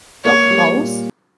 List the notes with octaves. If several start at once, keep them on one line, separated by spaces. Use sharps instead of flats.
A#3 C#5
G3
A#2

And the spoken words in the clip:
doch raus,